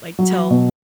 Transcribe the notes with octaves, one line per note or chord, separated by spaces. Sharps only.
F#3
B2